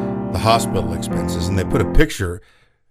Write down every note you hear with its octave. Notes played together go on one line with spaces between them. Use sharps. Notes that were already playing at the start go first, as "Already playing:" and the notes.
Already playing: C2 A#2 G3
C2 A#2 G3
F1 F2 F3
F1 F2 F3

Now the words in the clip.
the hospital expenses, and they put a picture.